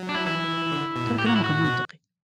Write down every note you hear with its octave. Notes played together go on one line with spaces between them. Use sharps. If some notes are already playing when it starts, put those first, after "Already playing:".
Already playing: F#3
D4
E4
E3 E4
D3
B2
A2
G4
F#4
E4
F#4
B2